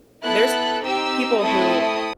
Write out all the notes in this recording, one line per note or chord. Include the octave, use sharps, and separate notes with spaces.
B3 E4 A4 F#6
C4 D#4 G4 E6
A3 C4 E4 A4 D#6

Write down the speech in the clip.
there's people who